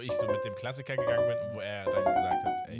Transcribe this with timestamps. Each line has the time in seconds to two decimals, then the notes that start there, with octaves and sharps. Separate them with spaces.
0.09 D5
0.19 C#5
0.28 C5
0.98 C#5
1.07 D5
1.18 D5
1.87 C5
1.96 C#5
2.06 F5
2.16 F#5
2.31 G5
2.46 F#5